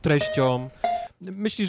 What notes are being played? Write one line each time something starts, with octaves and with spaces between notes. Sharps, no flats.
D#5
F5